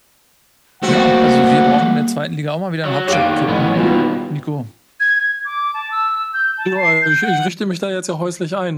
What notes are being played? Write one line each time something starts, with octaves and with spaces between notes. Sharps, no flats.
G3 A3 A#3 C4 F#4 F#5
F#3
D#2 D3 G4 F5 D7
A1 B3 C#4
D#2 B2 G3 B3 F4
G#6
G#6
D6
A5
E6
G6
A5
C7
G6
F#5